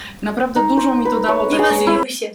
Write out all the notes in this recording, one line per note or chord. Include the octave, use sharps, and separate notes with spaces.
D#4
C5
B4
C#5
G#4
E4